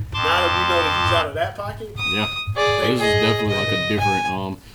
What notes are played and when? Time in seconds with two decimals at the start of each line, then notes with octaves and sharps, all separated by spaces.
0.14 F2 A5 C6 D6
1.98 D#6
2.56 G#4 D5
2.99 G#4 D#5
3.49 D#5
4.00 G#5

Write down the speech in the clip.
now that we know that he's out of that pocket, Yeah. Thank This was definitely like a different um